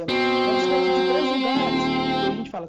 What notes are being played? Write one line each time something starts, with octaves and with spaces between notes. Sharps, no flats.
B2 C4
F#3
D#1